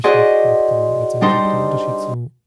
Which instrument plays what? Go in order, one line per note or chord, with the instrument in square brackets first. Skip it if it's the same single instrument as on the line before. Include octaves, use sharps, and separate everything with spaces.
[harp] E4 F#4 G#4 C5 D5 D#5
G3 D4 D#4 C5